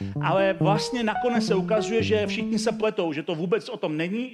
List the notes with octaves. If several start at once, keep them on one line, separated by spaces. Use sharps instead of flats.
G2
D3
E4
D#3
A#4
F#5
A3
F3
F#4
G2
G3
A3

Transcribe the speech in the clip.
ale vlastně nakonec se ukazuje, že všichni se pletou, že to vůbec o tom není,